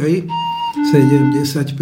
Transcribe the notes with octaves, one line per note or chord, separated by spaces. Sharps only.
A#5
D4